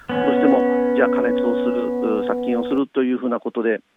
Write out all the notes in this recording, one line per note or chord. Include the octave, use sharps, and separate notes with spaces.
B3 C#4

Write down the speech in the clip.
どうしてもじゃあ加熱をする殺菌をするというふうなことで、